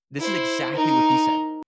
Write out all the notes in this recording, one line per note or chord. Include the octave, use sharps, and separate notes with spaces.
E4 C5
D#4 A#4